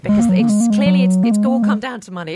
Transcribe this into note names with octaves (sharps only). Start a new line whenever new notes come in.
G#3
A#3
F#3
A#3
G#3
A#3
G#3
F#3
A#3
G#3
A#3
G#3